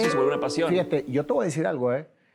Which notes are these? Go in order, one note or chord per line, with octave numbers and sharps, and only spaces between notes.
D4 E4 F#4 A4 B4 D5